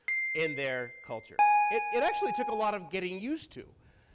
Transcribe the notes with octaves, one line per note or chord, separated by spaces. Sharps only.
C7
G#5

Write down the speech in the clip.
in their culture. It, it actually took a lot of getting used to.